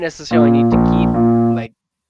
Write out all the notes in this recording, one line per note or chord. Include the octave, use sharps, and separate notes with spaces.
A#2
A#1
A#2